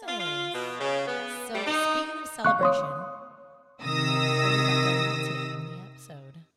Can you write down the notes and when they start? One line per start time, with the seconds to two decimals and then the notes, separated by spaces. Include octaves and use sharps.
0.08 F4
0.19 F4
0.53 B2
0.80 C#3
1.07 B3
1.54 G3
1.67 D#4
2.45 F5 C#6 F#6
2.61 C#5 C6 D#6
3.81 C3 D#3 D#6 E6 A#6